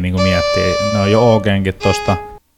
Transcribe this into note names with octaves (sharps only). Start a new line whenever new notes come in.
D5
G#4